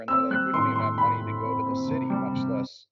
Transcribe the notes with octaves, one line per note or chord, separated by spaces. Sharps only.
C4 E6
G3 F#6
A2 C6
A2 C6
A2 B5
A2
C4
C4
C3
G3
C3